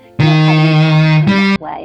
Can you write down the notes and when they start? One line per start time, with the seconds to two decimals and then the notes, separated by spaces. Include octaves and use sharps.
0.20 D#3
1.27 G3